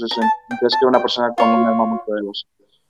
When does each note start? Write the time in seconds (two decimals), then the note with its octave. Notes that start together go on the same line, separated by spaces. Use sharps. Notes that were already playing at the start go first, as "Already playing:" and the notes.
0.11 A#5
0.21 A5
0.51 G5
0.72 A5
0.94 G5
1.38 F4 C#5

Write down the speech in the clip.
así, entonces que una persona con un alma muy poderosa.